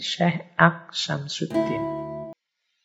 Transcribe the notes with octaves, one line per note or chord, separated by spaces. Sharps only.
D2 E4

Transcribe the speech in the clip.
Syekh Ak Samsuddin.